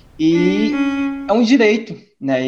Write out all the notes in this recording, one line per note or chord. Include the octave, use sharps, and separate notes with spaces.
D4
C#4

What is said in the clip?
E é um direito, né?